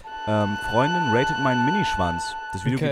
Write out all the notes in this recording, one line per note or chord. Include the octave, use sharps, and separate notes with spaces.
A5 F#6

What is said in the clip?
ähm, Freundin rated meinen Minischwanz. Das Video Okay.